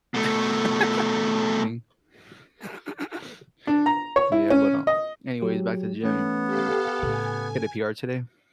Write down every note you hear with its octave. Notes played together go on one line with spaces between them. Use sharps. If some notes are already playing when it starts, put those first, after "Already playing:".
B2 A3
D4
A#5
C#5
E4
C#4
D#5
F#3 G4 G#4
E3 A3 B3 C#4
G4 A4 F5
A2 C#3 A4 G#5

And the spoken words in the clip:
Okay. yeah, but um. Anyways, back to the gym. Hit a PR today